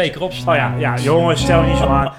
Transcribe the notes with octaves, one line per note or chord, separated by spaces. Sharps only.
B2
C2 E3 C4 C#4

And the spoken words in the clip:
twee keer opstaan. Oh ja, ja, jongens, stel niet zo aan.